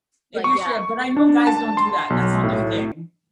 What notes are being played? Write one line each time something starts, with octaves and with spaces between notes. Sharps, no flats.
C#6
D4
A5
C6
B1
A2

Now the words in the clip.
If Like, you're yeah. up. But I know guys don't do that. That's not their thing.